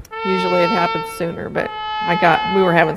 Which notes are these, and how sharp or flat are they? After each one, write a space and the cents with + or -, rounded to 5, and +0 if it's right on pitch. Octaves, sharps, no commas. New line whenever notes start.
A4 +35
A4 -40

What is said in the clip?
Usually it happens sooner, but I got we were having